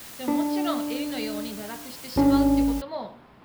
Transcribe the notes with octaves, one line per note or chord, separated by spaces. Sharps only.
D4
G#1 C#4 D4